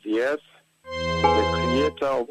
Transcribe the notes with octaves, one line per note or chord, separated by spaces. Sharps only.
E2 C5 C6
G#4 B4 G#5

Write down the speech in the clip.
the earth, the creator of